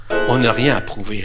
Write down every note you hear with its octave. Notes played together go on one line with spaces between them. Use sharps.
E4 G#4 A4 C5 D#5 E5 F#6